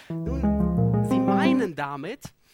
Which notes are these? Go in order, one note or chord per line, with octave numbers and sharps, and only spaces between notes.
E3
C#2
G#3
F3
A#2
G#3
C4
G3
C4